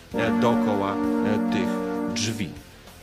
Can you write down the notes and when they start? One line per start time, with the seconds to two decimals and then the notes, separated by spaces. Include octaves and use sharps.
0.13 F#3 A#3 D4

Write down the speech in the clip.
e, dookoła e, tych drzwi.